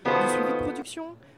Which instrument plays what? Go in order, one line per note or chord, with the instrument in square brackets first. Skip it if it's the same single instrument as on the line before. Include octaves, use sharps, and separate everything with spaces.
[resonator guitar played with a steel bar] D#3 B3 F4 F#4 A4 C5